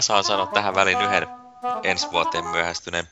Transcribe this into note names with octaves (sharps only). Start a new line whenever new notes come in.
E4
F4
D4
E4
G#3
A3
B3
B3
A3
C4
D4
D4
E4
F4
G#4